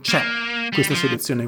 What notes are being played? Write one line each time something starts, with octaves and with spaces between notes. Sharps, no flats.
A#3
G3
G3
F3